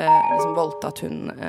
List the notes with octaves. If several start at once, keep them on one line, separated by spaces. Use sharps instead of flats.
A#5
G#5
A5
D5
G#4